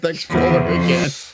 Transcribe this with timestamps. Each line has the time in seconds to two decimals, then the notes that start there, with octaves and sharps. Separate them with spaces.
0.30 E2
0.64 F2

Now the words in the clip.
that controller again.